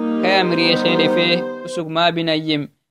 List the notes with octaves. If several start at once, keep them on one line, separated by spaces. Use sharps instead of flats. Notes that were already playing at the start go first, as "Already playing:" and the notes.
Already playing: G3 A#3 D#4
C5
D#3 G3 B3 D#4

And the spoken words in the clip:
كامري خلفه أسوق ما بنيم